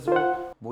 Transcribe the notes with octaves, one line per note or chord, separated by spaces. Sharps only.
F4 C5 F#5